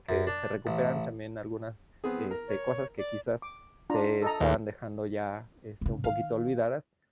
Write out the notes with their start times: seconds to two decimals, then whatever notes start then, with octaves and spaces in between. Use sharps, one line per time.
0.09 F#2
0.27 D4
0.67 A1
2.04 B3 C4 G#4
2.31 A#4
2.48 C#5
2.98 D5
3.42 D6
3.90 D4 F4 A#5
4.22 A4 D#5 A#5
4.40 D#2 G#4 B4
5.81 G#2 C#3
6.04 D#3 F5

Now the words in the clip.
que se recuperan también algunas este, cosas que quizás se estaban dejando ya este, un poquito olvidadas